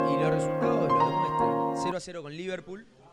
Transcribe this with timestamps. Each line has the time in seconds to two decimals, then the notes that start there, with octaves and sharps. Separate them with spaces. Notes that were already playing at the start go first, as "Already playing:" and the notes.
Already playing: D#3 A#3 C#4 F4 C5
0.22 D#3
0.61 A#3 C#4 F4
0.90 C6
1.00 D#3 A#5
1.39 A#3 C#4 F4